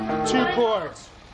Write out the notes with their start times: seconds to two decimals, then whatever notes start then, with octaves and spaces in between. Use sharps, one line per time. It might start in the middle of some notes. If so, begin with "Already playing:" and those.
Already playing: A2
0.09 D#3
0.24 A4
0.38 D#3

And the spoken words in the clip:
two courts.